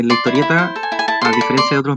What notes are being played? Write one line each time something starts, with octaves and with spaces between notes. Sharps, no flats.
D5 C6
E4
B5
E4
C5
A4
G#5
E4
G#5
E4 A5
A4 C6
B5
D5
D5 C6